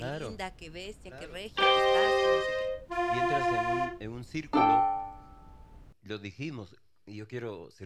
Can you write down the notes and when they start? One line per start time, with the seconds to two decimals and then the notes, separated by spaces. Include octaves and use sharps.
1.58 G4 C5 D#5 G5
2.91 F4
4.53 D4 A4 G5